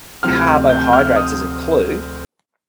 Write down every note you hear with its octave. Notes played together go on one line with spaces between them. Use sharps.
D2 C3 F3 C4 F6
G6
F6
D#6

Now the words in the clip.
carbohydrates as a clue,